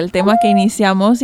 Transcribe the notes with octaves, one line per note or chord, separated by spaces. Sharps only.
A5
G4
F5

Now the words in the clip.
el tema que iniciamos